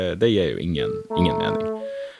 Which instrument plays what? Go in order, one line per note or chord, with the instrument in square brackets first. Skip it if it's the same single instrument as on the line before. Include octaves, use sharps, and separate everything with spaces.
[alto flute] A4
[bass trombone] A3 [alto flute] A#5
[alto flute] C#5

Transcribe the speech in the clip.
det gir jo ingen, ingen mening.